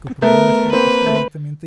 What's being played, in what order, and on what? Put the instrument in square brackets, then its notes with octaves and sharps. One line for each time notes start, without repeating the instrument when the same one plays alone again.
[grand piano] A3 B3 [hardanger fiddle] A#4
[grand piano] A#3 C4 [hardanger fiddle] B4
[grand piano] A3